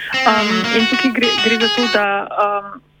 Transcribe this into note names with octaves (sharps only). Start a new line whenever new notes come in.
C4
A#3
G#3
F#3
A#3
F#4
F#4
G#4
F#4
G#4
G#4
F#4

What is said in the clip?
Um, in tukaj gre, gre za to, da um,